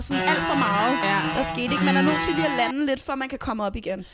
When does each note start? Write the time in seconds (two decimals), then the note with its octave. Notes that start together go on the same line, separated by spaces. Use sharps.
0.12 F#3
0.30 F3
0.34 E3
0.56 F3
0.71 F3
0.79 E3
1.01 D#3
1.24 E3
1.67 F3
1.76 F#3
2.06 E3
2.36 E3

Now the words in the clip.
sådan alt for meget, Ja. der skete ikke. Man er nødt til lige at lande lidt, for man kan komme op igen.